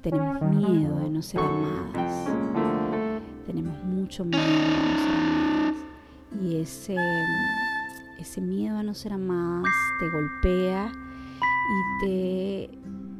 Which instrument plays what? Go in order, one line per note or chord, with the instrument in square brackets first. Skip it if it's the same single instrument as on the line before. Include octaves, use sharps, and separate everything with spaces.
[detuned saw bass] C#4
D#3
G#3
F2
[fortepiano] F#2 A4 C#6
F2 G5
A#2 G#3 C#4
D3 F3 A3 A#3
A3 A4
[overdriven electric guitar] C#4 D#4
[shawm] A5
[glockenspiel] D6 G6 A#6 C7
B5 B6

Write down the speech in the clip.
tenemos miedo de no ser amadas. Tenemos mucho miedo de no ser amadas. Y ese, ese miedo a no ser amadas te golpea y te,